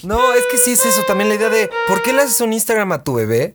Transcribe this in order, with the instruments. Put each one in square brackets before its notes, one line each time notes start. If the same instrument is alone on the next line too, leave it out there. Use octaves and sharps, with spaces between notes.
[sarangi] B4
C5
B4
A#4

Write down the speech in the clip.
No, es que sí es eso. También la idea de ¿por qué le haces un Instagram a tu bebé?